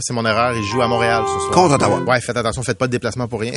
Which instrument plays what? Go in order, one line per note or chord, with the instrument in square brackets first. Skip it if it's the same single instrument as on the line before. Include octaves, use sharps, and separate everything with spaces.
[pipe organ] F2 D#3 C6
[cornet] G4 [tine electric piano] G5 A#5
[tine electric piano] C3 F3 [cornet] B4